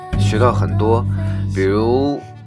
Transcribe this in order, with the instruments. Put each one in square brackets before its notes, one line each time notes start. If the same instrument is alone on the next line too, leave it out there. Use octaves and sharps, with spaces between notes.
[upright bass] G#1 G2